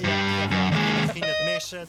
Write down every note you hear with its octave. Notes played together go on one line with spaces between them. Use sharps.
G2 G3
F#2
D#2 G#3
D#5